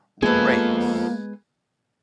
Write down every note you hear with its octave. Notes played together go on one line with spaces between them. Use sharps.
F3 G#3 A#3 B3 G#4 A4 B4